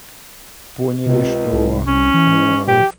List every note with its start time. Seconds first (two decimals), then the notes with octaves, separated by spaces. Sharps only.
1.06 C#2 C3
1.52 C2
1.87 C2 C#4
2.14 E3
2.68 A#2 G4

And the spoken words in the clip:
поняли, что э, в